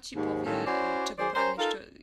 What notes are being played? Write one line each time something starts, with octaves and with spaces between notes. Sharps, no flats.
D#2 G#2
A2 D#3 G3 C#4 F4 A4
C#4 E4 F#4 C5 D5
D#3 F#3 G#4 C5 D5
C#4 G4 A#4 C5
D#4 F4 A4 A#4 F5